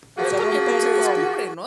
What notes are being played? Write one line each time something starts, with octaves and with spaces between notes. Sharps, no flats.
F3 A#3 F#4 G#4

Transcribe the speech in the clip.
O sea, también romper se con- descubre, ¿no?